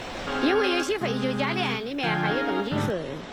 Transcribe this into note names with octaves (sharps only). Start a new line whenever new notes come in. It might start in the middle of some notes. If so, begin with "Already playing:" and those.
C4 G#4 C#5 F6
C3 G#3
D3 F3 F4 G5 G#5 C6
C#4 D#4 G#4 A#4 F5
G#2 D3 D#3 G3 A3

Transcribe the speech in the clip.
因为有些废旧家电里面还有重金属，